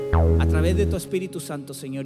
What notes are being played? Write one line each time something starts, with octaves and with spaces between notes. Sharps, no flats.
E2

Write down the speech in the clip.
a través de tu Espíritu Santo, Señor.